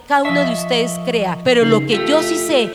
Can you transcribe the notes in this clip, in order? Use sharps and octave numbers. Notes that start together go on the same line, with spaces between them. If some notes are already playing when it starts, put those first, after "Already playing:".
F3 D#5 E5 C#6
C#3 D#4 C7
A3 F4 G4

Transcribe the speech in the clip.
cada uno de ustedes crea. Pero lo que yo sí sé